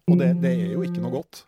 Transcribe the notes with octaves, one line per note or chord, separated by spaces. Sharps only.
F3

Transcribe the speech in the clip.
Og det, det er jo ikke noe godt.